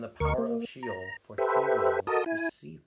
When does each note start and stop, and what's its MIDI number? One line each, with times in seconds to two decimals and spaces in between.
0.20 0.34 38
0.20 0.34 70
0.20 0.34 85
0.38 0.65 58
0.83 1.16 82
1.38 2.00 67
1.38 2.00 69
1.38 2.00 71
1.38 2.00 72
1.38 2.00 76
2.07 2.24 66
2.07 2.24 69
2.07 2.24 70
2.07 2.24 75
2.07 2.24 81
2.07 2.24 87
2.26 2.49 64
2.26 2.49 80